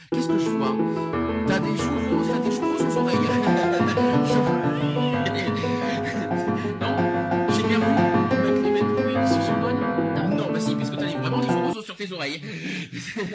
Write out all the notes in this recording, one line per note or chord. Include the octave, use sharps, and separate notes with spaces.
E3
E4
A3
G#4
E3
E4
E2
A3
D3
E4
E2
A3
E3
B3
G#3
E4
E3
B3
G#2
B3
F3
F4
G#2
B3
D3
B3
F3
D3
D3
B3
G#1
G#3
G#2
B3
G#1
G#3
G#1
F3
G#2
G#3
G#1
F3
G#1
F3
G#2
A3
G#1
F3
G#2
C4
G#3
G#4
G#2
C4
G#1
E3
G#2
B3
G#1
E3
D3
D4
A3
D3
D3
D4
C3
B3
F3